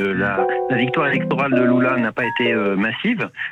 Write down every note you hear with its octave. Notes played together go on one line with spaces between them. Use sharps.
F2 C3 A#3 A6
F#4 B4 C5 F#5 G5
E3 G3 B3 C5
C#4 F4 D5 D#5
A#5 G#6
G#4 B4 D5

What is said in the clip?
La, la victoire électorale de Lula n'a pas été euh, massive.